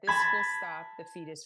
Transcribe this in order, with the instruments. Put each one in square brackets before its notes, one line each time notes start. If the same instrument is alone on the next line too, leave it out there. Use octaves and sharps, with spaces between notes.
[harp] A5 B5 G#6